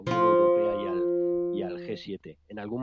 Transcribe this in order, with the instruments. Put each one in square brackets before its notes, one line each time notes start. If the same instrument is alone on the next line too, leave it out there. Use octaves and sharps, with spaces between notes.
[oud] F3 F4